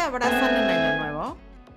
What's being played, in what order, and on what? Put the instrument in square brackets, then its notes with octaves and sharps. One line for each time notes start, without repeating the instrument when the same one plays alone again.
[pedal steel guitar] A3 C4 [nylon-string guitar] B3 [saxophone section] D4 E5 [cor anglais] G#5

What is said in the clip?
abrazan en Año Nuevo